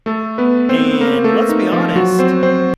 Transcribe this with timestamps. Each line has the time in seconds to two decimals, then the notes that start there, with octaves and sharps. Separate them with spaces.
0.06 A3 A4
0.38 B3 B4
0.69 C4 C5
1.01 A#3 A#4
1.24 A3 A4
1.49 D#4
1.72 F3 F4
1.96 F#3 F#4
2.19 C4 C5
2.43 C4 C5